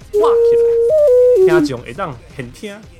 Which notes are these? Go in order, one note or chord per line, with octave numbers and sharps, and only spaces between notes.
G#4
A#4
D#5
D5
B4
F#4
F4
D4